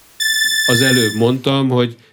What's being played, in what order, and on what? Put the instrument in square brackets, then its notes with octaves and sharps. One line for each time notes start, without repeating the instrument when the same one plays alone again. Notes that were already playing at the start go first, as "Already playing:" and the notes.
[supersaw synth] A6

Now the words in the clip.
Az előbb mondtam, hogy